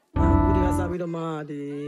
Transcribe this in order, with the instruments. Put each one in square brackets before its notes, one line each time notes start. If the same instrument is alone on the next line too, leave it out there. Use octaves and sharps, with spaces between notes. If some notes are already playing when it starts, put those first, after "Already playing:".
[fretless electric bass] F#1 C2 [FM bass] F2 [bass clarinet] D4 [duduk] E4